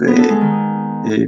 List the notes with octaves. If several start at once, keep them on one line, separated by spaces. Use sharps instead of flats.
B3
A4
G#3
D#3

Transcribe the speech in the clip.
אה, אה,